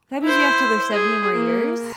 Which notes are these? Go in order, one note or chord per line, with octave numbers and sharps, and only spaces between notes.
E4 C5
G#4
A#3